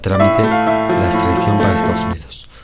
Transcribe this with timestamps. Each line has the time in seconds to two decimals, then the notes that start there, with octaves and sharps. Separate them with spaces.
0.14 D5
0.20 A2 E5
0.35 E5
0.43 A3
0.51 F5
0.66 A2 E5
0.89 F3
1.13 A2
1.37 F3
1.60 A3
1.83 A3